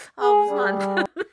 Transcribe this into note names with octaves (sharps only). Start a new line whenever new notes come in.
G#4
G3